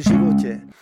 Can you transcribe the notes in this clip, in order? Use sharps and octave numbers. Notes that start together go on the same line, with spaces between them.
G#3 B3 C#4